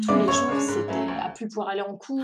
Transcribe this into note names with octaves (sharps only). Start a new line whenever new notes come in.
C#3 G#3 B3 E4 D5 D6
F#2 C#5 C#6
C#3 G#3 D4
G#2
F#3 A3 C#4 E4
D2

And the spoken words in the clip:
tous les jours, c'était à plus pouvoir aller en cours.